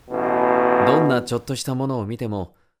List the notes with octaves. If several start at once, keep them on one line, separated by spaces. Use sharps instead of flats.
A1 B2